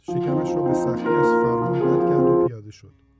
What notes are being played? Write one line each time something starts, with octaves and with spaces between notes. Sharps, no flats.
F3
C4 D#4
F3
C4 D#4
A#3
F4 A#4
A#3
F4 A#4
F3
C4 F4 G#4
F3
C4 F4 G#4